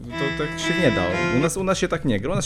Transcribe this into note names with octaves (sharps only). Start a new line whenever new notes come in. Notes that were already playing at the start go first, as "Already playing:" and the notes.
E3 E4
E3 E4
F3 F4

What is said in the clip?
to tak się nie da, u nas, u nas się tak nie gra, u nas